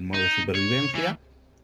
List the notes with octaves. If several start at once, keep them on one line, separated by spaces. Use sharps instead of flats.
D#4
C#5
E3